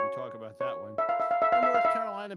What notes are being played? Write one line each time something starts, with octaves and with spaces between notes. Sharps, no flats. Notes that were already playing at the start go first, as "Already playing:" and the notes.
Already playing: C#5
C#5
E5
F5
E5
F5
E5
F5
E5
F5
E5